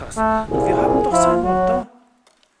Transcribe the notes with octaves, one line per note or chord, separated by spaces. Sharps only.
A3
C2 A#2 G#4
F3 E4 F4
F#3 F#4